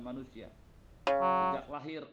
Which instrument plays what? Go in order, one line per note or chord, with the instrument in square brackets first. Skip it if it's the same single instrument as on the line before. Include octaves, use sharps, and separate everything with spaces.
[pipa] C#3
[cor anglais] F#3